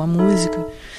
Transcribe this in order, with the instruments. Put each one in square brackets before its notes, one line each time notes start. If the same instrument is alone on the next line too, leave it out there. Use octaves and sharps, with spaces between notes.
[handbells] D#4 A4 E5 B5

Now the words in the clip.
a música,